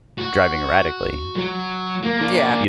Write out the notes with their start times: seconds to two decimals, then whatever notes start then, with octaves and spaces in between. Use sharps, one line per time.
0.18 F#4
1.36 F#3
2.03 A#3
2.17 A#3 D4